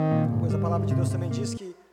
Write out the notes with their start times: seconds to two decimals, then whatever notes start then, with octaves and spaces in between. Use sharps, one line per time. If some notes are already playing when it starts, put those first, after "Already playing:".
Already playing: D#3 C4
0.11 A#2
0.31 D2 G#2
0.50 G3
0.70 D2
0.91 C3
1.11 C3
1.31 A#3